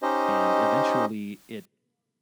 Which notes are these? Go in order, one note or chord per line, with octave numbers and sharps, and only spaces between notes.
C#4 D#4 G4 C5 D#5